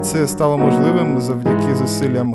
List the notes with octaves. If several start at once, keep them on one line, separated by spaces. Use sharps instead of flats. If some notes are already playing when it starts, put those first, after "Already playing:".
Already playing: G2 D#3 F#3
A#2 F#3 B3 D#4 F#4
G#2 E3 G#3